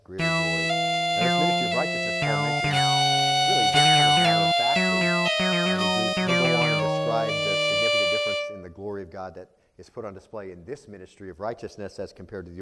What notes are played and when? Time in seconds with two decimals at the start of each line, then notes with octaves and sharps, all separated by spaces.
0.19 E3 E5
0.69 F5
1.21 F3
1.71 E5
2.22 D3 F5
2.64 D3
2.72 C#3 F#5
3.74 D3 F#5
3.85 D#3
3.95 D3
4.17 F3
4.24 E3 F5
4.75 F#3 E5
5.01 F3
5.26 D#5
5.40 F#3
5.53 F3
5.66 F#3
5.77 D#5
6.17 F#3
6.28 F3 D5
6.44 E3
6.62 D#3
6.79 C#5
7.29 D5